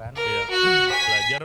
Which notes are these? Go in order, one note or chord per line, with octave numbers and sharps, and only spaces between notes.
A#4
F#4 F#5
G#5 B6